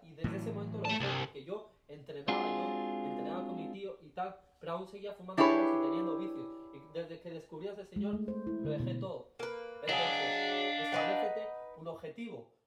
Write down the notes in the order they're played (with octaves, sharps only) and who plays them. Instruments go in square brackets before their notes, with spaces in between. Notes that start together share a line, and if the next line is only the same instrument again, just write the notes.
[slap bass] A2 E3 F#3
[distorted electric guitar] A3 A5
[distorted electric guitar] C2 [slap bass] G2
[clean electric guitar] G#3 C4 D4 F4 F#4 G#4
[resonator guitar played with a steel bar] D4 E4 G4 G#4 B4 C#5
[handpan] G#3
A3
C5
E4
D3
B2
[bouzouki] A#3 B4
[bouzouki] F#3 G#4 [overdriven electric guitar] D4 [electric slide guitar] D#5 F5
[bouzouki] D#4 B4 F#5